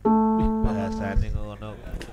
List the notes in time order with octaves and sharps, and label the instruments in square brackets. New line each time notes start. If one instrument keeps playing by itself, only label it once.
[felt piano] A3